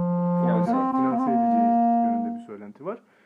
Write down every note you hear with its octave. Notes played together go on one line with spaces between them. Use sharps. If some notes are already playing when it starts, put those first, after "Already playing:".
Already playing: F3
A#3
C4
C4
A#3
C4
A#3